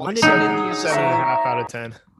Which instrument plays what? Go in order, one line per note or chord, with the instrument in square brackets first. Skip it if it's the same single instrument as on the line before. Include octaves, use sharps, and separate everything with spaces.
[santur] F#3 G#4 [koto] D#4
[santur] E5 A#5 C#6